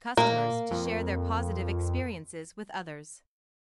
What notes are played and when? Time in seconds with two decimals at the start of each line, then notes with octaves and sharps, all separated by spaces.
0.17 A#2 A#3
0.71 F2